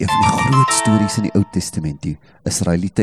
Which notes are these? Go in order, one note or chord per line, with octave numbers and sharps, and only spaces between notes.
A5 C6
A#5 D6
A#5 D6
C6 E6
A3 E4 A4 A#5 D6